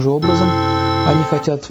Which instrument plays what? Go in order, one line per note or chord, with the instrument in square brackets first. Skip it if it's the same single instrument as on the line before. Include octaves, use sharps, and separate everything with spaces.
[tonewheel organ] F#2 C3 E4 [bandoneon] C4 A4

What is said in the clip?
же образом. Они хотят